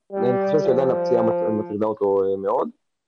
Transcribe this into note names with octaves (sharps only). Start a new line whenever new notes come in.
G3
F3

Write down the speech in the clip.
אני חושב שעדיין הפציעה מטרידה אותו אה, מאוד.